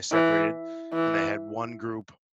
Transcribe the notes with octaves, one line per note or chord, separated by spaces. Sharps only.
E3
E3